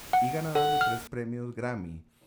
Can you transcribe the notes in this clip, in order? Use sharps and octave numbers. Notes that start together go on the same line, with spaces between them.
F#5
A4 F#5
F6